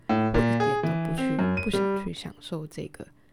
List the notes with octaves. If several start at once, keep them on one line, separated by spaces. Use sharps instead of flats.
A2
A#2
G#4
E3
C4
F#2
D#7
G3